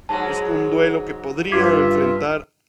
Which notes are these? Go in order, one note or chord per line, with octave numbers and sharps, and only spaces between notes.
G#2 F#3 G#3 A5
G2 F4 E5 D6 G#6 B6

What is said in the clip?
Es un duelo que podría enfrentar